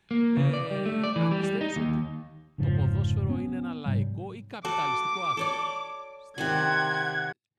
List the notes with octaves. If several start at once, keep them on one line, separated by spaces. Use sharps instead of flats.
A#3
C#3
D5
G3
A3
D5
E3
G3
G3
D#4
D#2
F1 G#2 C#3 F3
B3 C#4
G#2 C3 F#3 G3
F#4 A4 D6
A4 C#5 D5
C3 D#3 D5 F#5 G#6